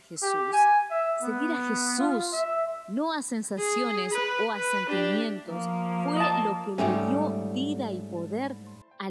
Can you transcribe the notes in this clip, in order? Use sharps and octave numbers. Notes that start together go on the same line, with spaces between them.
G4
G#5
E5
B3
F4
E5
G#4
B4
B4
D4 G4
F3 A#3
D#5 A5
G#2 G3 A3 C#4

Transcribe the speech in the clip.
Jesús. Seguir a Jesús no a sensaciones o a sentimientos, fue lo que le dio vida y poder a